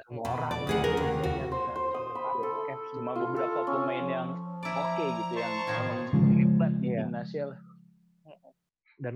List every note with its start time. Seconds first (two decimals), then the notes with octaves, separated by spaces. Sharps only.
0.25 B2
0.51 D5
0.67 D2 G#4 F#5
0.84 A#4
0.97 D#2
1.24 F#4
1.52 C5
1.76 C5
1.94 D#6
2.15 B5
2.43 A4
3.15 F4
3.36 A4
3.67 C#4
3.98 F3
4.63 E4 D5 A#5
5.36 C5 A5 C#6
5.67 A2 D#3 F3 D#4 G#6
6.13 C#3 F3 G#3